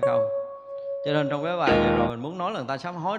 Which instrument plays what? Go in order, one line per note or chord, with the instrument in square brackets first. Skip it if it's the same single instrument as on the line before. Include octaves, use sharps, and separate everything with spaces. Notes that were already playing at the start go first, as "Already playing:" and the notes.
[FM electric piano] C#5
[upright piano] D#2 G#3 D#5 [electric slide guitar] F4 A#4 F5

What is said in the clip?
không? Cho nên trong cái bài vừa rồi mình muốn nói là người ta sám hối